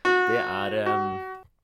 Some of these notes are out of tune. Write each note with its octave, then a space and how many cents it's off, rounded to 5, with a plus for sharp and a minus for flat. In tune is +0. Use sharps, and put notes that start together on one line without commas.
F#4 -25
F#4 +30